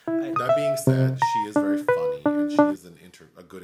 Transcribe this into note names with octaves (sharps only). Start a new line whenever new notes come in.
E4
D#6
E5
C3
A#5
D4
B4
D4
D4